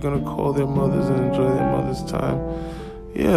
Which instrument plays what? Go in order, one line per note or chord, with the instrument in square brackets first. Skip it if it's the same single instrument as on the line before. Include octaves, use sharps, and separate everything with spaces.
[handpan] D#3 A#3 D4
[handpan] D3 F#3 G#3 [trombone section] C#4
[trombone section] E3